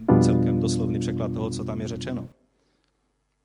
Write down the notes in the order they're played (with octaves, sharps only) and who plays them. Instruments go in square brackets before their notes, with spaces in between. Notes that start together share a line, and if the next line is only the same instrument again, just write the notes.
[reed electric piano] F2 B2 G3 B3 D4 F4